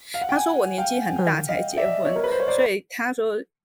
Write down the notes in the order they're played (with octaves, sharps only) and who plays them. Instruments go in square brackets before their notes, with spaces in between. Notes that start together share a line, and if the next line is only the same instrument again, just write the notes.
[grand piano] F5
F#5
G5
F#5 G#5
F5 G5
D#5 F5
D5 E5
C#5 D#5
A#4
B4
C5
C#5
C5 D5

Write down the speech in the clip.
他说我年纪很大才结婚，所以他说